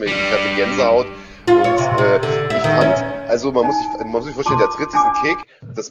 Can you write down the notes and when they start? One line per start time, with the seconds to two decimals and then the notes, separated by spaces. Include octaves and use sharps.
0.07 G3 D4
1.48 F4
1.64 C#5
1.78 C3
1.98 C3
2.23 D3
2.50 E4
2.64 D#3
2.81 C#4
3.63 D#4 G#5
4.45 F4 A5 C6 D6
4.93 D4 G#5 D6